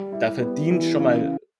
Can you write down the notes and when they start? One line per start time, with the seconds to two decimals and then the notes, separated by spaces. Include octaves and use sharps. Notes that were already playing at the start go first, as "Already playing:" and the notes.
Already playing: G3
0.12 E4
0.42 B3
0.71 E3
1.00 C#3